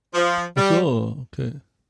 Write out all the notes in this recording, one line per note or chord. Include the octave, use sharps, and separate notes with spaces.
F3
G3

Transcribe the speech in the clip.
Ach so, okay.